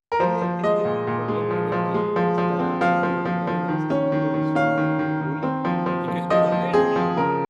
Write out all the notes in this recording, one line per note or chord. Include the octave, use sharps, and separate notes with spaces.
A#4
F3 C5
F3
G#3 D#5
A#2
A#2
G#3
F3
F3
G#3
F3
F3
C4
F3 F5
F3
F3
F3
D#3
C#4
D#3
D#3
C#4 F5
D#3
D#3
D#3
C4
F3
F3
F3
F3 D#5
F3
C4 G#4
F3
C#3 A#4